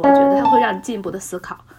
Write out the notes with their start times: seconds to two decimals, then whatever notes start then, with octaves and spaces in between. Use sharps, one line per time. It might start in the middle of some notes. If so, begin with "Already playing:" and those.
0.04 C#4
0.45 A5